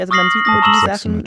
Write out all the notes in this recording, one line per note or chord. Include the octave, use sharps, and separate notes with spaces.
C#6 D#6 F6 A#6 C7 F#7
A5 D#6 A#6
A#5 C#6 E6 E7 F#7